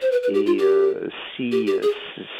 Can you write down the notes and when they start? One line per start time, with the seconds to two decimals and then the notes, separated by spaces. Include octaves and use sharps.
0.02 C5
0.12 B4
0.23 B4
0.34 G4
0.46 F4
0.58 G4
1.52 G4
1.67 G4
1.83 G#4